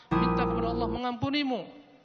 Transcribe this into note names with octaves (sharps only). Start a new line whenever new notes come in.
A#1 G3 E4 G4 D#6 G#6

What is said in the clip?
minta kepada Allah mengampunimu.